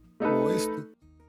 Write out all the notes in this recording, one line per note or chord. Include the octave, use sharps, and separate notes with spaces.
A3 D#4 A4 B4